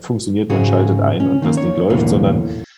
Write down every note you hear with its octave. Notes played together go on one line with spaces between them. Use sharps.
G#2 C#3 F#4 G#4
C#4
D#3 A#3
C#5
B1 E2 A2 D3 A#3